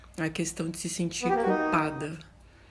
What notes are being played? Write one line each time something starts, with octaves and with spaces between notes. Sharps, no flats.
B3
G4
A#3
F#4
D#4